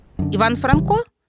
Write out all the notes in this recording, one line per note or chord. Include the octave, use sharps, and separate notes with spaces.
F#2 D3
A#1 C#3 E3 G3